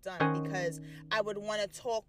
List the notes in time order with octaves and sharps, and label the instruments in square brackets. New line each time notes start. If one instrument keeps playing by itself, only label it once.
[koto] D#3 C#4 C5 D#5 F#5 G#5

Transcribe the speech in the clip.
done because I would want to talk